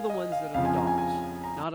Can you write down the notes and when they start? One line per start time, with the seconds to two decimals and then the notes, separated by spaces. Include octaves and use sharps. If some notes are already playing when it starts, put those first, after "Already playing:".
Already playing: F5 G#5
0.10 D#5
0.32 F5
0.54 F2 C#3 F3 F5
0.65 G#5
0.76 A#5
0.87 G#5
0.98 G#5
1.44 A#5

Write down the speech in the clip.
the ones that are the dogs, not